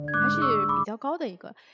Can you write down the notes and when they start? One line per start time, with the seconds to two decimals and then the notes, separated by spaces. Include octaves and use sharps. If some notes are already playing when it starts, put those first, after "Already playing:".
Already playing: D3
0.08 G#6
0.14 G#2 D6 F#6
0.35 G#3
0.42 C#6 E6
0.56 G#2
0.69 B5 D6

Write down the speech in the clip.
还是比较高的一个。